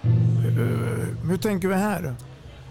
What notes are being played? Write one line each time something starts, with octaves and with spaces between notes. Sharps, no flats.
G2 A#2 E3